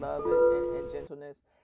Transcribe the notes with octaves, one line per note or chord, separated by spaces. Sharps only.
A4
F4
B4